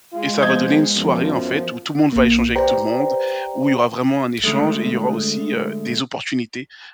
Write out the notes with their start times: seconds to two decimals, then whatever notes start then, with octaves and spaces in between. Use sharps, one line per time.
0.13 G#3 F4
0.42 F3 B3 D#5 G6 G#6
0.95 F#2 F3 B3
2.13 B1 A#3
2.55 G4 B4 C5 D5 G5 A#5
4.44 D3 G#3 A3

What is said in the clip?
et ça va donner une soirée en fait où tout le monde va échanger avec tout le monde, où il y aura vraiment un échange et il y aura aussi des opportunités